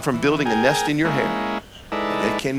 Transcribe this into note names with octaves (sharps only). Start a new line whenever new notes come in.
E3
G#4 A#4 G5 G#5
G#3 A#3 C#4 E4
G#3 D#4 E4 A4 B4 D5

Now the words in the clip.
from building a nest in your hair. Like, I can't,